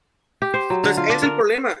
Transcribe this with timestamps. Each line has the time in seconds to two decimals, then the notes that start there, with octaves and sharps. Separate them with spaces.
0.42 G4
0.54 C5
0.70 F#3
0.84 D3
0.97 F4
1.09 D4
1.23 A#4